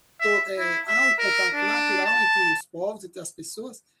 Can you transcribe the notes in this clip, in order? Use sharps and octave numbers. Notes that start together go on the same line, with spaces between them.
E5
E4
E5
A#4
D4
A5